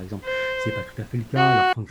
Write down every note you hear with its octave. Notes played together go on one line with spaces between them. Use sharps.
C5
F#4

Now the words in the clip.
exemple. C'est pas tout à fait le cas. Alors Franck